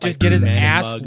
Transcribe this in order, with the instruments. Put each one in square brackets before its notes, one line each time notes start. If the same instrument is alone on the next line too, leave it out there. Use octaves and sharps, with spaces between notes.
[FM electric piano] G2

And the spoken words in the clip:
Just by get his men and ass mugged.